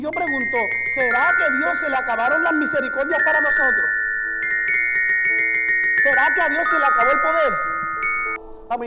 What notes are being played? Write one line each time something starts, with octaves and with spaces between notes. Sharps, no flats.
C7
A#6
C7
C#7
C7
C7
A6
F6
F6
F#6
F6
F6
F#6
A#6
A6
A#6
A6
F#6
A6
C7
A#6
C#7
C7
A#6
A#6
C#7
C7
C7
A#6
A#6
A6
F#6
D#6
F6
D#6
C7
C#7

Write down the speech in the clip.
yo pregunto, ¿será que a Dios se le acabaron las misericordias para nosotros? ¿Será que a Dios se le acabó el poder? Mi